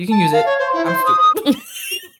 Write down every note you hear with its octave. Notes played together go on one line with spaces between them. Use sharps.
A5
F5
C#5
C5
E4
C5
D#6
D#6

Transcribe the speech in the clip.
You can use it. I'm stupid.